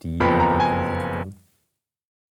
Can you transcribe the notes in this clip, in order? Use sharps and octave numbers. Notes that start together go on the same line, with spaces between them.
F#1 F2 F3 B3 B5
A#5
G#5